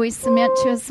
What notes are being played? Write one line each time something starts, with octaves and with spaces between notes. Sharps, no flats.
C5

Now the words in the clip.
we submit to his